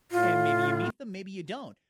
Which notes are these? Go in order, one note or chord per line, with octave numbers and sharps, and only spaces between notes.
A2 F4